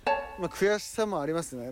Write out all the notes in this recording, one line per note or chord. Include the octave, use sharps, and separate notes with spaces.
C#5 A5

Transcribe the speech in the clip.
まあ悔しさもありますね。